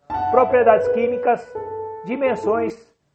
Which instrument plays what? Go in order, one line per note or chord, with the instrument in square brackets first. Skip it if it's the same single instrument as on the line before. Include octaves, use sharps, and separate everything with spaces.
[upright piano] A5
F#5
E5
C#5
B4
B4
A4
A4
E4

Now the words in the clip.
propriedades químicas, dimensões,